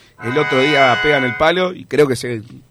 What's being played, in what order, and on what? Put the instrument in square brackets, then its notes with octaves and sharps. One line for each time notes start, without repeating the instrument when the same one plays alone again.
[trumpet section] G#4 B4 C5 D#5 F#5